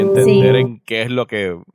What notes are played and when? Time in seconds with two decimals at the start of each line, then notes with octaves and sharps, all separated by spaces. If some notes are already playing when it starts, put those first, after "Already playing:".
Already playing: G3
0.14 C3
0.36 C3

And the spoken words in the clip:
entender en qué es lo que,